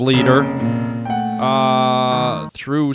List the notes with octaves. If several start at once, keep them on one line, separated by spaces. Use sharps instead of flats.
F1 C#3 A#3 E7
A#2
A3 F#5 G5
D#3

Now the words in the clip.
leader uh, through